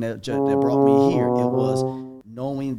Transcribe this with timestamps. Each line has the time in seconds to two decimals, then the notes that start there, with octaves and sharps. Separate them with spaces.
0.30 C#3
0.71 C#3
1.11 B2
1.51 C3